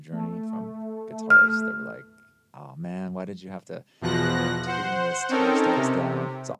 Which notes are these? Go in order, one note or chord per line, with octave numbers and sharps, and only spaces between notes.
A3
F6
E2 B2 F3 F#6 A#6
C5 F#5
C4 C#4 D#4 A4 A#4
C3